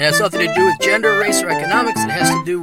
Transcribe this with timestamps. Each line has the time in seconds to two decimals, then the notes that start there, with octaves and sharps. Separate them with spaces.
0.10 E3 D5
0.33 A3 E4 D5
0.45 E5
0.57 A2 A5
0.79 G3 E4 C5
1.03 D3 D5
1.22 G5
1.26 G3 C4 E4 E5
1.50 D3 A5
1.62 G5
1.73 C4 E4 A5
1.85 A5
1.96 A2 A5
2.08 G5
2.20 E3 C4 E4 G5
2.31 C6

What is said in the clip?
has nothing to do with gender, race, or economics. It has to do